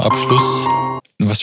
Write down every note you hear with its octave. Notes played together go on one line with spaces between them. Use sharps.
C3 C6
C#6
C3 C6
C3 A#5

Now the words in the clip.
Abschluss, was